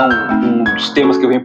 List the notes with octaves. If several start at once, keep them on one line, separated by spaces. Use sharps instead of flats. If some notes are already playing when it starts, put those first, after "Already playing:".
Already playing: D3 B3 E6 F6
G6
A3 C4 D#4
G#6
C#4 F#4 A4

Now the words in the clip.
um, um dos temas que eu venho